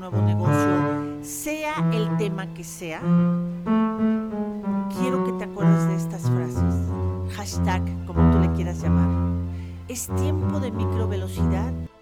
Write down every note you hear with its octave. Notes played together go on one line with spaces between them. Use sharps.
G#2
D3
E3
F3
A3
A3
G#3
G3
F#3
E3
B2
F2
F#2
F2
E2
F2
F#2
G2
F#2
E2